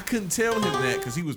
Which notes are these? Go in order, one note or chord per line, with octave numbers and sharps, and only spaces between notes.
C5
G#4
G4